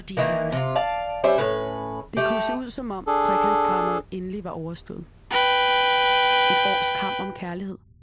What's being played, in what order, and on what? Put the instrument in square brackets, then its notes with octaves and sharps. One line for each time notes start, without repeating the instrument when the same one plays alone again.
[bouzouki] D#3 E3 A#3
C3 F4
D5 F5 A5
G3 C#4 C5 E5
A2 C#4 B4
A3 G4
[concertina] D4 G#4 A4
[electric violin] B4 G5